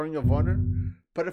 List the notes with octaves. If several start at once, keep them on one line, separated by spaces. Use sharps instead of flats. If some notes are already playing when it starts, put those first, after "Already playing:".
G1 F2 B2